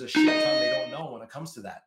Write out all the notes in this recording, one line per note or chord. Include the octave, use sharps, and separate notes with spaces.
D#4
D#5